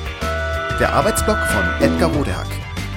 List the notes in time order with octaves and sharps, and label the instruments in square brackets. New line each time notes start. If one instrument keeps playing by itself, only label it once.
[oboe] E5 [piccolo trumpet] F#6
[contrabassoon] E2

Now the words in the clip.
Der Arbeitsblock von Edgar Rodehack.